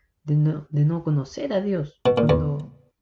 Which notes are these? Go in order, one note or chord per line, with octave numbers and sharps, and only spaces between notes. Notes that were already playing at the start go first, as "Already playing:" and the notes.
B2
A#2
E2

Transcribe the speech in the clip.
no, conocer a Dios. Cuando